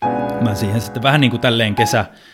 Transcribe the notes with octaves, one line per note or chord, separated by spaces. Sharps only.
C#2 B2 G#3 B3 D4 G#5
G#5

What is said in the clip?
mä siihen sitten vähän niin kuin tälleen kesä,